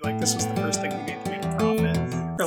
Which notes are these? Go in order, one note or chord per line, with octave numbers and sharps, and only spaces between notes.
A2
B3
A2
G3
A2
B3
A2
G3
E2
A3
E2
B2
E2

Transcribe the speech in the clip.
like this was the first thing he made that made a profit, or